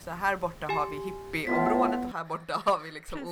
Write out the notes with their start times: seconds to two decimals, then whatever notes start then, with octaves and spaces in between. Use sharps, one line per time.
0.69 G4 G#5
1.47 A2 B3 F4 B6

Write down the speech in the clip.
Så här borta har vi hippieområdet och här borta har vi liksom Precis.